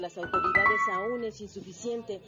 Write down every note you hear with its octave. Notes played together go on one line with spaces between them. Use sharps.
F#6
E6
D#6
B6
C#6